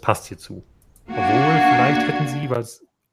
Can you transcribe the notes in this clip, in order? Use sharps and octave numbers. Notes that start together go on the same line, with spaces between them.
A#3 D4 F#4 G#6